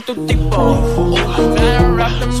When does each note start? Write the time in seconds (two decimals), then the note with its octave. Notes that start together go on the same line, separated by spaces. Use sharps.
0.17 D#3
0.57 A#3 C#4
0.98 F3
1.38 A#3 D#4 A#4
1.79 F3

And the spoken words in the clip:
tu tipo. I'm wrap them